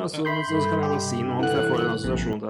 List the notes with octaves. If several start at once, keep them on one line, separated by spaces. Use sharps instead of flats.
D4 E5 B5 C6 G6
G2 G3 A4
D4 G4 D#5
C3
D3 E3 A4 F#5 F#6
A#1 C3